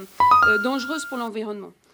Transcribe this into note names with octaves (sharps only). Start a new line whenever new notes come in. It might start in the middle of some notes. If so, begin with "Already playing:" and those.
B5
D#6
F6